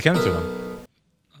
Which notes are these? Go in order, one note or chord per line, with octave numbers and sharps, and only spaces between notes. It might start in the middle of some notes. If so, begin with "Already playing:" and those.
B1 B2 B3 A#4 E5